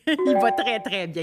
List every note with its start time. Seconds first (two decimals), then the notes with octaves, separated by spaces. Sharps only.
0.19 F#4
0.27 D5
0.35 G5